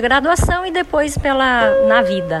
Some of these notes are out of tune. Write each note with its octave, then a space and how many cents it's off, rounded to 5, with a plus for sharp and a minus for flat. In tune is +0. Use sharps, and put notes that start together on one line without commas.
C#5 -45